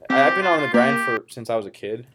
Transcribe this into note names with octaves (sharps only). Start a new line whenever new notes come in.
C4 G4
F4
F4
A#3 G4